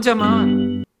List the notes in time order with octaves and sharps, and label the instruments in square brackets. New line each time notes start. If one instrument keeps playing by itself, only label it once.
[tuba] G2 [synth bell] B3 F#7